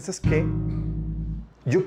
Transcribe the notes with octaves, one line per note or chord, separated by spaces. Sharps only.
A1 A2 D#3 F#3